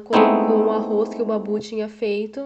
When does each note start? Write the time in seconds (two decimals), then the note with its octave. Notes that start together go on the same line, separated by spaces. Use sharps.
0.13 G#3 A3 B3 C4 D#4 E4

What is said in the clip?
colocou um arroz que o Babu tinha feito